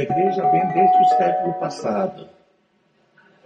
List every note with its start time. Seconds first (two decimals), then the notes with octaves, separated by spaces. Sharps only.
0.09 C#5 F#5
0.26 C#4 F5
0.43 G#4 F#5
0.60 C#4 G#5
0.70 F5
0.77 F4 F#5
0.94 C#4 F#5
1.11 A#4 D#5
1.28 C#5 D#5
1.45 F4
1.62 C#4
1.79 A#4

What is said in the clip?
igreja vem desde o século passado.